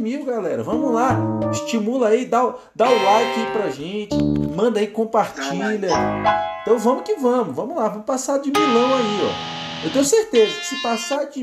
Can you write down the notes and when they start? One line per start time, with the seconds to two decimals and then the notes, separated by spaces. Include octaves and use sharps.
0.73 D#4
1.10 A2
1.42 D5
2.86 G4 C5 G5 A#5
4.11 D2 D4
5.90 G#1 D#4 F#4 G#5 B5
6.24 E5 F#5 G#5 C6 F#6
8.55 E2 D#3 G#4
10.36 F4